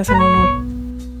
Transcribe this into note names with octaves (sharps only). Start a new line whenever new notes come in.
B4
A#5
C#5